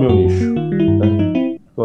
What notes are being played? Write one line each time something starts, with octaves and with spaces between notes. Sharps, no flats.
F#2 F#4
F#2
A#3
D#3 F4
G3
E4
G2
G#3 E4
F3 D#4
C4 E4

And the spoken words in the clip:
meu nicho. Né? Então,